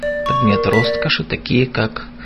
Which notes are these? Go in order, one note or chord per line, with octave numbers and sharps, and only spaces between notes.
D5
C#6
A#4
B6
D5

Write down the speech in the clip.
предметы роскоши, такие как